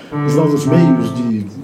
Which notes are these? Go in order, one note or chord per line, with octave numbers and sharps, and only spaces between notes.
D3
C3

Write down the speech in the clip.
os novos meios de